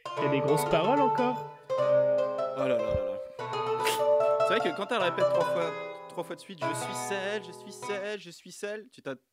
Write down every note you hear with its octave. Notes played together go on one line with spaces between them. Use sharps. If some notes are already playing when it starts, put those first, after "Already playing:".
F4
D3 G#3 E4
A3
B3
F4
G#4
A4
A4
B4
C5
C3 G#3 D5
C5
E5
D5
C5
B2 A3 B4
G#4
A4
B4
D5
E5
E5
F5
C3 E3 E5
D5
C5
B4
G#4
B2 G#3 E4
B3
B3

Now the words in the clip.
il y a des grosses paroles encore. Oh là là là là. C'est vrai que quand elle répète trois fois, trois fois de suite, je suis celle, je suis celle, je suis celle, tu t'as